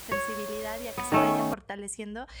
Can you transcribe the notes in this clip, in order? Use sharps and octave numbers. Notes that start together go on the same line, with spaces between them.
C#5
B3
D#3 A3 C#4